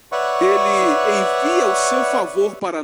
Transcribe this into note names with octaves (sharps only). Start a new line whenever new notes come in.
B4 C#5 D5 E5 F#5 C#6